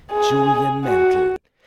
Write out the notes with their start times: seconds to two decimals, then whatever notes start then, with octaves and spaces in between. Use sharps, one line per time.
0.12 G#4
0.85 F#4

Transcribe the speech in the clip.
Julian Mantle.